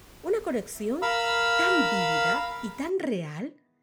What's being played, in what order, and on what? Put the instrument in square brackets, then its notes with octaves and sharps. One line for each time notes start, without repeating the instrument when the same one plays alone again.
[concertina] A#4 F5 B5 E6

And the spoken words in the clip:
una conexión tan vívida y tan real